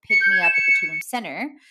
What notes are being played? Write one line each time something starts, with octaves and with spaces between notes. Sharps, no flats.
C#7
G6
G#6
E7
C#7